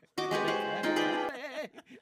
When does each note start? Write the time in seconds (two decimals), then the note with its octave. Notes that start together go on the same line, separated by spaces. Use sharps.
0.18 F#4 D#5 D6
0.31 G#3 G4 B4 C#5
0.48 C5 F#5
0.83 D#4 F4 G5 C6
0.96 G#4 B4 D5 G5